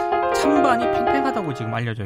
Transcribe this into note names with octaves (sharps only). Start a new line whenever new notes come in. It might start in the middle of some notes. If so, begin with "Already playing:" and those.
Already playing: F4 G#4
F4 G#4
C5
G4 A#4
D#4 G4
F4
F4
D#4 G4
F4
F4 G#4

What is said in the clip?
찬반이 팽팽하다고 지금 알려져